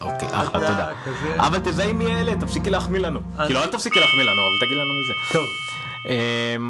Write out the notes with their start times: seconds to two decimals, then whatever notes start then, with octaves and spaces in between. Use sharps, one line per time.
0.05 C3 G4 G5
0.21 E3 G#3 F#4
0.55 G#2 D5 B5
1.11 C2 F#2 F3 A#3
3.91 D#6 C#7 E7 F#7 G7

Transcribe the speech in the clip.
אוקיי, אחלה, תודה. אבל תזהי מי אלה, תפסיקי להחמיא לנו. כאילו, אל תפסיקי להחמיא לנו, אבל תגיד לנו מי זה. טוב. אמ,